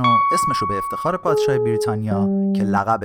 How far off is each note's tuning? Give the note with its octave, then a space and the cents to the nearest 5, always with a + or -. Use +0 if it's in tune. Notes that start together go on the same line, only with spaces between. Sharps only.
C#6 +15
G#4 +35
G3 +0